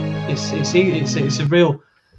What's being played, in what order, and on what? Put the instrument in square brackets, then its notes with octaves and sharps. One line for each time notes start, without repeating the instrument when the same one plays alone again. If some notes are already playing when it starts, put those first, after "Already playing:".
Already playing: [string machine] G#2 D#3 G#3 C#5 G#5
C#5
B2 G#3 D#5
D#5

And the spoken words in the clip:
it's, it's, it's, it's a real,